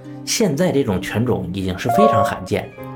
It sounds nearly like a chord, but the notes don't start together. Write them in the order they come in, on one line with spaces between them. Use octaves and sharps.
F5 D5 C#6 C#5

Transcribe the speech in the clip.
现在这种犬种已经是非常罕见，